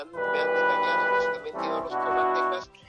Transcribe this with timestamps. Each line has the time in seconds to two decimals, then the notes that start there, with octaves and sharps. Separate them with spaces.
0.15 B1 D#3 E3 G3 B4
1.54 E3 G3 A3 C4 C#4 E4
1.91 B2 D4 E4 F#4